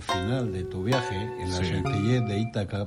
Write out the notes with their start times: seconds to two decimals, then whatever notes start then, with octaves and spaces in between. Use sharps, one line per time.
0.09 F#4 C5 F5 A#5
0.92 B4 C#5 F#5 A5
1.85 C#3 F5 D#6 D7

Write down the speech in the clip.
final de tu viaje, en la sencillez de Ítaca